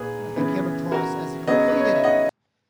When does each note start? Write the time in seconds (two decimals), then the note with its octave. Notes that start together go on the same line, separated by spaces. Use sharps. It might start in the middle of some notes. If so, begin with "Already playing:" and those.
Already playing: A#2 A#3 G#4 B4
0.36 C#3 E3 B3
0.92 F#4 A#4
1.47 C#3 F#3 B3 D#5 F#5
1.68 B4
1.77 C#5
1.85 D#5
1.95 E5
2.04 D#5 F#5